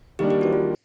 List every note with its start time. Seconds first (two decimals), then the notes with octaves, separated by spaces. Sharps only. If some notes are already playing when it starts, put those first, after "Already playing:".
0.19 D#3 G3 A#3 D4 G4
0.30 G4
0.41 F#4
0.53 F4